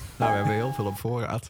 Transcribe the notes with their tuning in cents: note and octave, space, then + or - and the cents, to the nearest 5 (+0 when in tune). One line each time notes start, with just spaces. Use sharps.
G#5 -25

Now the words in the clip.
Nou, we hebben heel veel op voorraad.